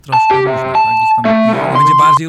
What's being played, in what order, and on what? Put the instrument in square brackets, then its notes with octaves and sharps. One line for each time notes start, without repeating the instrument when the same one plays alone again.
[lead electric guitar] A5
G4
C3
A5
A3
C2
C6